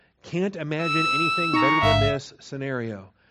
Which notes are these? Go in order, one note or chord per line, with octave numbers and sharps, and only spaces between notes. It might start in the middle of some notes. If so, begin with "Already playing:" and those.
E6
G#3 D#4 A#5 C#6
A1 G#2 E5 F5